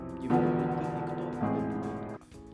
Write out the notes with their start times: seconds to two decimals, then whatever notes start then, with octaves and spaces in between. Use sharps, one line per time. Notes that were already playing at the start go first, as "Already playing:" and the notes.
Already playing: F2 C3 E3
0.30 E1 E2 D3 F3 B3
1.41 A1 A2 G#3 C4 G#4